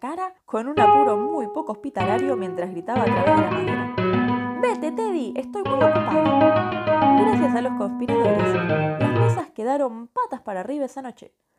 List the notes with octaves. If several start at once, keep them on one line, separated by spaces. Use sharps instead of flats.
G#4
F#4
A#3
B3
C#4
D#4
F4
F#4
B3
F#3
B3
B3
C#4
D#4
F4
D#4
C#4
D#4
F#4
F4
D#4
C#4
B3
B3
A#3
G#3
F#3
F3
D#3
B2
A#2